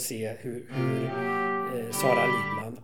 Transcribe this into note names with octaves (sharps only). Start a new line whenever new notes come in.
C3 F4 G4
F#3 A#3 G4
D3 G3 G4 B5